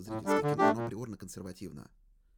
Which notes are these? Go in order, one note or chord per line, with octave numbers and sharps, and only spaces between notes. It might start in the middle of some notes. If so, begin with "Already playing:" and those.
A2
G3 D4 A4
D3
A3 D4 G4
A#2